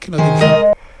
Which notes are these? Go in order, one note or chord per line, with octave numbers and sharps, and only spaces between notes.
D#3 G#4 C5
G#3 A#4 D#5